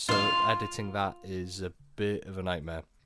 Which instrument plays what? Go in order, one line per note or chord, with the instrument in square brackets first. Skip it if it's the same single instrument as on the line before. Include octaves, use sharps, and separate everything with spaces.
[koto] F4 F5